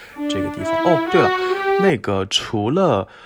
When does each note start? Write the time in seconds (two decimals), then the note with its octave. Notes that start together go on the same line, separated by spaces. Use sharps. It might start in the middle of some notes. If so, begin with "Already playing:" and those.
0.17 D4
0.62 E4
1.08 F#4
1.55 G4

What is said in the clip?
这个地方。哦，对了，那个除了